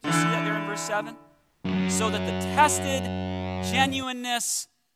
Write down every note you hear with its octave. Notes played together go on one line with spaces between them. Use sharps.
D3 E3
F#2 F#3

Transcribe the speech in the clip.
Do you see that there in verse 7? So that the tested genuineness